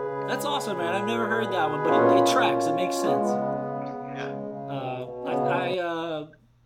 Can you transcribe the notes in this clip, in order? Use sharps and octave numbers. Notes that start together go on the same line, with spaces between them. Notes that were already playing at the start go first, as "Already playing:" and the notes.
Already playing: C#3 G#4 B4
G#3
C#3
A#2
A#2
B2
B2
A#2 C#4 F4
A#2
B2
B2
G#3 B3
B3
C#3
C#3
C#3
G#3
C#3
B2
B2
C#4
C#3 B3
C#4
C#3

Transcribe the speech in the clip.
that's awesome, man. I've never heard that one, but it, it tracks. It makes sense. Yeah. Uh, I, I uh,